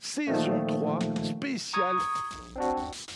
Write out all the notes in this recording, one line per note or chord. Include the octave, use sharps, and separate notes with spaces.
A#2 D#3 F3 A3 A#3
A#5 C#6 D#6 G#6
C4 D4 F#4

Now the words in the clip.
Saison 3, spéciale